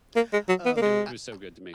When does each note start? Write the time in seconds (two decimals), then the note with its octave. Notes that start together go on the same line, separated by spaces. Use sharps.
0.16 A#3
0.33 G#3
0.49 F#3
0.66 B3
0.77 A#3
0.82 G#3